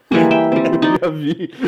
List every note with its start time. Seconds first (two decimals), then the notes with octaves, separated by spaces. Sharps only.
0.12 E3 G3 G#3 A#3
0.31 E5 G5
0.52 G3 C4
0.82 D#4 D5